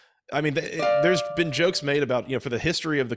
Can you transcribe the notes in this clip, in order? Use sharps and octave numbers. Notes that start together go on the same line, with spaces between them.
D5 F5